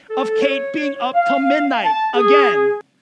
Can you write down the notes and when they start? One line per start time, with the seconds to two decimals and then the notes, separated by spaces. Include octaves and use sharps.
0.10 A4
0.41 C#5
1.14 F5
1.84 A5
2.15 G#4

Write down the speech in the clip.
of Kate being up till midnight again,